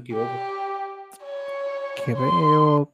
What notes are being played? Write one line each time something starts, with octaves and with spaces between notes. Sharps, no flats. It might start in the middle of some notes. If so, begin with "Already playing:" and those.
G4
C#5
C6